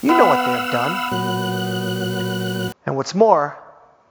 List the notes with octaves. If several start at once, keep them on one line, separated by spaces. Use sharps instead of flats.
B3 F5 F#5 E6
A#2 F#3 F#6